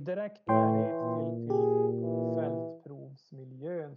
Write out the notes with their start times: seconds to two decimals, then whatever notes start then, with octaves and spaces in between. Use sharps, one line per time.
0.49 A2 E3 C#5 G5 C6
1.02 A#2
1.50 G4 G#4
2.03 E3